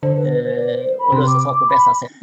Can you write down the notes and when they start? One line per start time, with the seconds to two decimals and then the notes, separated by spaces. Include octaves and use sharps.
0.03 D3 C5
0.16 B4
0.30 B4
0.44 C5
0.57 D5
0.71 C5
0.85 C5
0.99 B5
1.12 C3 C6
1.27 D6
1.40 D6
1.54 D6
1.68 B5